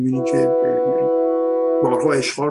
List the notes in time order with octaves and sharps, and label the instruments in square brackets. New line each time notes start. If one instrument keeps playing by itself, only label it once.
[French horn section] E4 F#4 B4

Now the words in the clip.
می‌بینیم که بارها اشغال